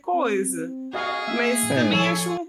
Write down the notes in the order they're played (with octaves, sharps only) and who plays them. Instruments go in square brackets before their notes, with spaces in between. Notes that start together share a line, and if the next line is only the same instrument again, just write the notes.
[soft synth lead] C4
[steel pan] F#4 D#5 F5 [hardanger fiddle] G#4
[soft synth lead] A#3 [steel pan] E5
[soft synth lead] A2
[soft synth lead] F3 [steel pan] A4 C#5 G#5